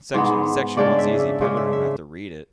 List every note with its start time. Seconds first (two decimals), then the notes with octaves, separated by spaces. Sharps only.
0.14 G#2 G#3 B3
0.77 C#3 G#3 D4 D5
0.99 E5
1.20 E5
1.41 C#3 G#3 D4 E5
1.57 E5
1.73 E5